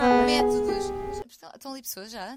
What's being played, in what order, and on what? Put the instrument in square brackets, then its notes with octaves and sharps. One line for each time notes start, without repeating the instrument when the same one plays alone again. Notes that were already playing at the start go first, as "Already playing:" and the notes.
Already playing: [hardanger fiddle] B3
[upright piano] G#4
G#4
G4